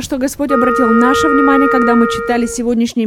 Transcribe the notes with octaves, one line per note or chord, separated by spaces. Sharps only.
A#4 D#6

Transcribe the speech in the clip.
что Господь обратил наше внимание, когда мы читали сегодняшнее